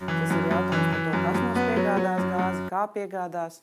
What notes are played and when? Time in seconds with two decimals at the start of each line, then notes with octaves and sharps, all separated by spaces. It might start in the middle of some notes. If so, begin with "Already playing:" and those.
Already playing: F#2
0.08 E3
0.30 F#2
0.51 F#2
0.72 E3
0.92 E3
1.13 F#2
1.35 F#2
1.55 B3
1.76 F#3
1.97 F#3
2.18 F#2
2.39 F#2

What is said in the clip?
Tas ir jautājums par to, kas mums piegādās gāzi, kā piegādās.